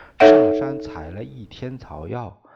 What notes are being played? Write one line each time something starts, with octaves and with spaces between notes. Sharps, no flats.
D#4 A4 C#5 E5 F#5